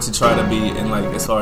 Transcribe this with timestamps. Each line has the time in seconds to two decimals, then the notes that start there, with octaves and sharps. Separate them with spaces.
0.23 E2 C#3 F#3 C#5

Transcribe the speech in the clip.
to try to be in like as far